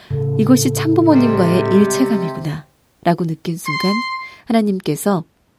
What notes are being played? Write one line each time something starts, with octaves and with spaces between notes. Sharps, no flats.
A2 C#3 A4
C3 G3 G#3 C5
C6